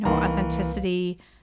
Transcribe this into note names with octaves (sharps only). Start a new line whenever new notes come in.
C2 D#3 E3 A#3 F5 A#5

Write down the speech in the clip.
know, authenticity